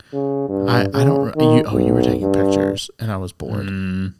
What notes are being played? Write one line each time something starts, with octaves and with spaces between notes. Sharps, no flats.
C#3
G2
C#3
D#3
B1
G2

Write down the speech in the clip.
I I don't re- you oh you were taking pictures and I was bored Mm.